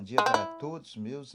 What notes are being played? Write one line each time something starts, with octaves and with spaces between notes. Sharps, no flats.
G#3
C4
E4